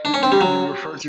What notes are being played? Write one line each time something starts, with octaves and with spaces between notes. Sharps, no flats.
D4
C#4
C4
G3
F#3